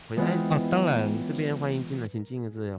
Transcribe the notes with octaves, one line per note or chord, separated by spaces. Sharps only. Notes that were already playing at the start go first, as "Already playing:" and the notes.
E3 G#3 B3 C4 F4